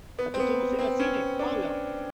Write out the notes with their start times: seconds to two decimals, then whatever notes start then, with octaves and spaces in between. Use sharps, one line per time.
0.19 B3
0.34 C4
0.40 B3
0.79 C4
1.00 C#4
1.39 D4